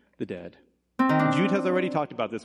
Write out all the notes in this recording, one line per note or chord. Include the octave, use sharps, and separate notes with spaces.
C4
D#3
D4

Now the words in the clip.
the dead. Jude has already talked about this.